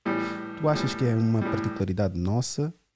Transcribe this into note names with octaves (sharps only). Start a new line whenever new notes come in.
A2 E3 G3
A2 E3 G3
A2 E3 G3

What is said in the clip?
Tu achas que é uma particularidade nossa